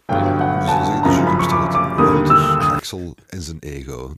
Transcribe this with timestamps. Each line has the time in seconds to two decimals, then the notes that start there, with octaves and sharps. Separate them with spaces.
0.09 G1 G2 D3 F#3 G5
0.41 F#5
0.68 A5
0.72 G#5
1.03 F#1 F#2 C#3 F3 A#5
1.27 B5
1.39 C#6
1.52 D6
1.75 D6
1.98 D#2 D3 G3 A#3 D#6
2.30 E6
2.62 D#6